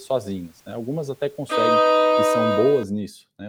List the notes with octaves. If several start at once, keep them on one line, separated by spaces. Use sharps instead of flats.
D#4 B4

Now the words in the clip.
sozinhas. Né? Algumas até conseguem e são boas nisso, né?